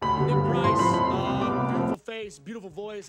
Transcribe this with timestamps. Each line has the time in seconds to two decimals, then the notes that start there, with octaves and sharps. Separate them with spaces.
0.01 D2 B5
0.18 D3 G3 B3
0.33 G2
0.48 F3 C4
0.64 A2 C6
0.79 F3 C4 B5
0.94 F2 B5
1.10 C3 G3
1.26 C2
1.40 B2 B3 D6
1.56 C2
1.72 C3 F3 A3 C4